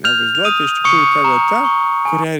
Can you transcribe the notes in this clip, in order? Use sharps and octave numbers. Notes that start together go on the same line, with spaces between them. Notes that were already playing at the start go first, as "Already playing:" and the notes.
F6 G6 F7
F7
D#6 D#7
C#6 D#6 C#7
A#5
C#6
G#5